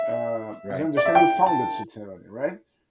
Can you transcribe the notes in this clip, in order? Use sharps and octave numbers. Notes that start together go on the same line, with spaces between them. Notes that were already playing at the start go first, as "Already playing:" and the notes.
Already playing: E5
D5
E5
G5
A5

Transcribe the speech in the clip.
Uh, right. As I understand, you founded Cicerone, right?